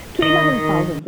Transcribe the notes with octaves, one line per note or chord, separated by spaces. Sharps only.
D#3 D#5
D#3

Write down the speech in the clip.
to eleven thousand